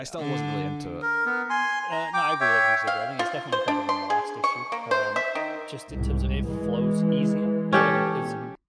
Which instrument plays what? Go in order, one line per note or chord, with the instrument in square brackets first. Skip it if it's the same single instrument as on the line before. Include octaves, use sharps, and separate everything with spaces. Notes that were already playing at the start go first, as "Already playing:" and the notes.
[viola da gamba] D3
[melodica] A#4
B3 A#4
G#5 C6
A#5
G5 D6
C#5 E5 G5
[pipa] F5
F4
C5
D4
C6
G#4
C#6
A#3
C5
E5
D#3
[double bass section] C2 G#2
E3 G#3
[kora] C#4 G4 A4